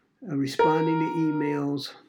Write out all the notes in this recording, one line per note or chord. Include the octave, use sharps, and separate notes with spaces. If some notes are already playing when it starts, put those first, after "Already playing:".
A#4